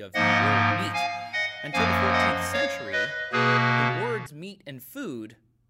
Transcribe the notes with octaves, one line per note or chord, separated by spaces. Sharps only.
G#2 F3 A#3 D#5 F#5
F5 G#5
D#5 F#5
F#2 F3 A#3 F5 G#5
D#5 F#5
C#5 F5
B4 D#5
B2 A#3 G#4 B4